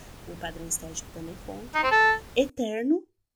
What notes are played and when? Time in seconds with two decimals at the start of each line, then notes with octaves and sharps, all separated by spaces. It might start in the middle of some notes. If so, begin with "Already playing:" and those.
1.75 D#4
1.83 C4
1.91 A4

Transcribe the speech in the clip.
o padrão estético também conta, eterno